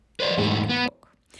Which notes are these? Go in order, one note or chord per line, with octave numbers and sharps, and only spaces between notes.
B4 C5 D5
E2 G#2 A3
B3